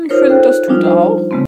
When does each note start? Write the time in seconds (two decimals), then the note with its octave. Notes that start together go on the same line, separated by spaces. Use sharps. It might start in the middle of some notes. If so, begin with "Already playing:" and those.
0.09 D#4 F4 A#4 C5 C#5
0.28 A4 C5 G5 F#6
0.43 F#6
0.68 F3 G3 G#3 D4 D#4 F4
0.84 C5
1.31 C#3 G#3 A3 B3 C4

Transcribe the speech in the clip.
Ich finde, das tut er auch.